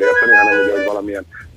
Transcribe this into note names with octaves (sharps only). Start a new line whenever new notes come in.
B4
G#6
G#5
B4
D5